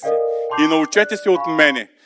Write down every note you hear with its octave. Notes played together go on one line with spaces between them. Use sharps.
A4 A#4 D5 D#5 F5 G5
G5 A5 C6 D6 G6 C7
D5 F#6
F5 G#5 B5 C#6